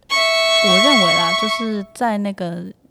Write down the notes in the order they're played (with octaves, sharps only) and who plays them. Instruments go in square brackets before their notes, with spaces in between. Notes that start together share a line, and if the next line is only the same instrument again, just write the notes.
[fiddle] E5 C#6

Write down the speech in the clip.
我认为啦，就是在那个